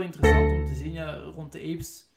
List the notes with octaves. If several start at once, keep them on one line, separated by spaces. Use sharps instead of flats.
D2 A4 A#6 C#7